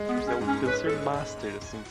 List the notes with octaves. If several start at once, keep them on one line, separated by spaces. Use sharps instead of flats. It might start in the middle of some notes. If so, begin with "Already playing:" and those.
Already playing: G#3
B3
G#4
C#4
G#2
C#4
C#4 B4
A4
G#3